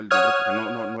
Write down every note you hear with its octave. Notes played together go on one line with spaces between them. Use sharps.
C#5 F#5 D#6 F6 G#6